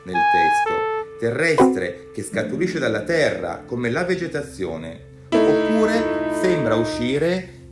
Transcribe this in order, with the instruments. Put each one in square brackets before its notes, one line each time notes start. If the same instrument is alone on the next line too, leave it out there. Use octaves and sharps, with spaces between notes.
[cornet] G#5
A4
[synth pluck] C4 F#4 B4
[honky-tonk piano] A3 E4 [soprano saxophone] D#4